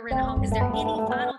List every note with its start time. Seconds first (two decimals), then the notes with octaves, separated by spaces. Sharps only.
0.11 C3 C4
0.23 A2
0.36 G2
0.48 F#2 A3
0.61 B3
0.74 A3
0.86 A3
0.98 A3
1.10 B3